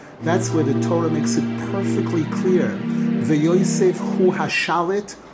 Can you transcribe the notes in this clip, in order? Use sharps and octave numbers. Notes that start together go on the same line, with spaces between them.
A#2 A#3 E4 G4
E3 G3 A#3